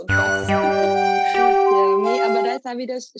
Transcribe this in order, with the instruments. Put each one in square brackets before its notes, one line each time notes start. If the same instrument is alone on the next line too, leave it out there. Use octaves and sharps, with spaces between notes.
[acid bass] G2 [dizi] F#6
[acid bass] G3 [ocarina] D#5 [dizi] G5
[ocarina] F#5
[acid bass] G4
[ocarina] C6
[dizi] F5 [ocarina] G#5